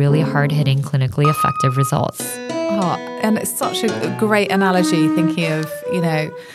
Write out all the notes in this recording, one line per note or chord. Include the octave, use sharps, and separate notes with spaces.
C#3 G#3 A3 C4
D#6
B3
E4
B3
F#4
A2
B2
G4
D#4
D5
B4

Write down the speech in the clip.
really hard hitting, clinically effective results. Oh, and it's such a great analogy thinking of, you know,